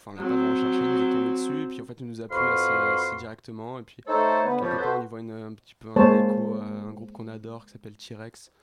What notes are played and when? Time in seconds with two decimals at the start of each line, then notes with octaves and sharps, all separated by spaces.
0.17 F#3 C4
2.30 F2 F#4 B4 F5 C6
4.07 A3 D#4 A4 C5 C#5
4.43 D3 B3 B4
4.60 F2 F3 G3 C#5
4.78 F#4 A4 B4 C5
5.96 G#3 A#3 C5 C#5 A5